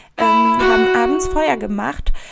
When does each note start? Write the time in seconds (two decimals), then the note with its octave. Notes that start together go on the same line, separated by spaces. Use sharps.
0.18 E4
0.59 F#4